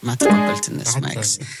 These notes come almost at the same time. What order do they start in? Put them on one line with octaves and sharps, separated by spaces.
D4 G#4 G#3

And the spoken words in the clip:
ما تقبلت ان اسمه إكس